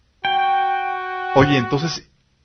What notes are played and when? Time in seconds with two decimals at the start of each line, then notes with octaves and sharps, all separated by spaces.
0.25 F#4 G5